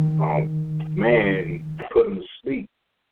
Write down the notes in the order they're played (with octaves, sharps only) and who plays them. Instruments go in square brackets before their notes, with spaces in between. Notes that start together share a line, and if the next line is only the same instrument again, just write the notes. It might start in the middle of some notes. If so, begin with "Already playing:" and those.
Already playing: [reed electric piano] D#3